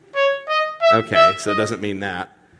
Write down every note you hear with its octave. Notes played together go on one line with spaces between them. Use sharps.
C#5
D#5
E5
E5
D#5